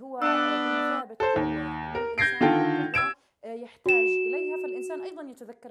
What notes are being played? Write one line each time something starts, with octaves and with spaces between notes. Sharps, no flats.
B3 D4 E6
A4 C5
D#2
A#4
G6 G#6 A#6 C7 D7
D3 D#3 F4 A4 G5
E6 G#6 D7 E7
F#4 E7